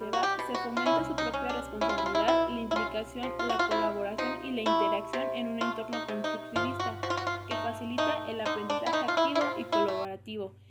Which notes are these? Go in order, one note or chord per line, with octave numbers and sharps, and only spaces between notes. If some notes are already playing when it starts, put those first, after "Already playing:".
Already playing: G3
F#4
G4
B2
F#4
F4
C#4 E4
D#4
C#4
D4
C#4 E4
F4
E4
F4
E4
B2 E4
E4
C#4 F4
F3
F4
F#4
F4
C3 E4
F3 D#4
A3 E4
C3
A3 F4
D#4
C3
D#4
F3 F4
F#4
F3 F#4
F4
F#4
F4
A3 D#4
A3 D#4
D3 D#4
D4
E4
A3 D#4
F4
E4
E4
F3 F4
E4
A3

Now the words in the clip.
EVA, se fomenta su propia responsabilidad, la implicación, la colaboración y la interacción en un entorno constructivista que facilita el aprendizaje activo y colaborativo